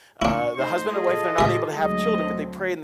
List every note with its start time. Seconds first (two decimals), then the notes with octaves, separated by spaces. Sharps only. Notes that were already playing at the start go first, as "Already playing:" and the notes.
0.22 D4 E4 C#6
0.57 A3 D#4 C5
0.89 F4 G#4 A4 D#5
1.38 G4 G#4 E5
1.77 D2 F#3 G#3 D#5
2.13 C4